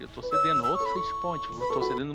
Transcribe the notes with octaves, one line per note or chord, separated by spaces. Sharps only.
B4
C#5 E6
E6
C#6
A4
B5
C#6
B4 B5
A4 C#6
F#4 B5